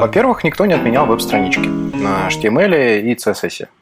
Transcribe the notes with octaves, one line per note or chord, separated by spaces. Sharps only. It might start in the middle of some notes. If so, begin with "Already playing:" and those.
B1 B2 E3 G3 C4 A4
C3 F3 A3 B3 D4 A#4
A#2 C#3 C#4 F#5
E3 G#3 C#4
C#3
D#2 A#4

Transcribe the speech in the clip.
Во-первых, никто не отменял веб-странички на HTML и CSS.